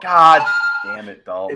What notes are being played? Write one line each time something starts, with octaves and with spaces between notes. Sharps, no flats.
B5
G#5
A5
F6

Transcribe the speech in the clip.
God damn it, Dalton!